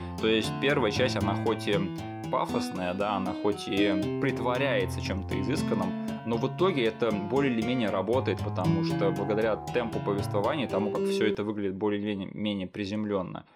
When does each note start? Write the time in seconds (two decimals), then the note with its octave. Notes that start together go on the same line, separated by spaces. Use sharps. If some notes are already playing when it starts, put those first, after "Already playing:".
Already playing: F2 F3
0.18 A3
0.44 D3
0.70 F2
0.95 A2
1.21 A2
1.46 A2
1.73 E3
1.98 A2
2.24 E3
2.49 B3
2.75 B3
3.00 B3
3.26 D#4
3.52 F#3
3.77 D#4
4.02 C3
4.29 F2
4.55 C3
4.80 F2
5.05 F2
5.31 C3
5.57 A3
5.82 C#3
6.08 C#3
6.33 C#3
6.59 A3
6.85 C#3
7.10 F3
7.36 A#3
7.62 A#3
7.88 G#2
8.13 G#2
8.39 G#2
8.64 E3
8.90 C#3
9.16 D2
9.41 D2
9.67 E3
9.92 C#3
10.18 A2
10.44 A2
10.69 G3
10.95 G3